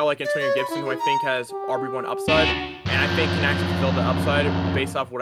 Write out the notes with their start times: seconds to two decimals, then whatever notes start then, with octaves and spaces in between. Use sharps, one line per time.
0.24 D5
0.40 C#5
0.58 B5
0.70 E4
0.85 G#4
0.99 A#5
1.51 G4
2.29 D4 F#4
2.86 F#2 F3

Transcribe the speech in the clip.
like Antonio Gibson, who I think has RB one upside, and I think can actually fulfill the upside based off what